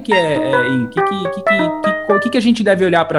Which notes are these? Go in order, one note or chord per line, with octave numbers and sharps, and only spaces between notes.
A#5
D#4
B4
G4
C#5
E5
D#4
D#5
D5